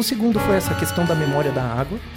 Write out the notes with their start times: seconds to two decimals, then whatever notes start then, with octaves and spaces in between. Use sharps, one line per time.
0.35 F#2 C3 C#4 D4 B4
0.65 F#2 A2 C#4 E6 F#6
0.99 D4 D#4 F#4 A5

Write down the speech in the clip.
O segundo foi essa questão da memória da água.